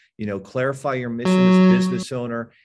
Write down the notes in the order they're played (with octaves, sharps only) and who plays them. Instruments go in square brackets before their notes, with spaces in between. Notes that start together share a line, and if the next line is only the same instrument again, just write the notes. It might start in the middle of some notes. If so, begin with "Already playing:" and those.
[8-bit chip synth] F#3